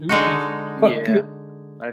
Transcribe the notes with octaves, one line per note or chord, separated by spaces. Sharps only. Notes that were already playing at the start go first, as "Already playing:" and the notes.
D3 G#3 D#4 F#4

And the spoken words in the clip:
deuces. Fuck Yeah, it. I